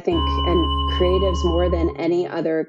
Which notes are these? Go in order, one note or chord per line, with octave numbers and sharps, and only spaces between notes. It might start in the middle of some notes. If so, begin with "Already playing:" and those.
D2 C#3 C6 F#7